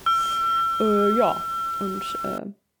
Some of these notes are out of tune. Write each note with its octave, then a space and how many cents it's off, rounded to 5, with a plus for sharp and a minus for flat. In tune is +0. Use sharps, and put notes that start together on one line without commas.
E6 +35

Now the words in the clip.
Äh, ja, und äh,